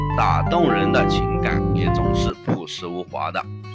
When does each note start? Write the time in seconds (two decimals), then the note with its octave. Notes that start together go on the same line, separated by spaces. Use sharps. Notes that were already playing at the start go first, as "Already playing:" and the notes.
Already playing: G1 D3 B5 C6
0.10 G2 A5
0.28 G1 G5
0.46 G3 F5
0.58 G4
0.63 E3
0.70 G4
0.82 G2 F4
0.98 G1 G4
1.17 A1
1.34 F3
1.51 G2
1.69 A1
1.86 C2 F4
2.04 G3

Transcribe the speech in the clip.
打动人的情感也总是朴实无华的，